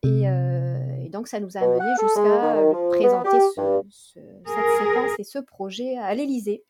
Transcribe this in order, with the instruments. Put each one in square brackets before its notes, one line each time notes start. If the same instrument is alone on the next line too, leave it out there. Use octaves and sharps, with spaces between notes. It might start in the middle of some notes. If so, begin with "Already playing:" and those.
[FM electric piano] C3
[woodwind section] B2
F#5
A4
G#3
D#3
D#3
F3
B3
G4
G2
[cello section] G#4 A#4